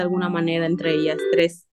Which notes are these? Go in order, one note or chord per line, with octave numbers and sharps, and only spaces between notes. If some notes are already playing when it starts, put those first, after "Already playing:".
Already playing: G3
D4
D4
D4
B4
F#4 A4
F#4
G4 B4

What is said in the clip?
alguna manera entre ellas tres.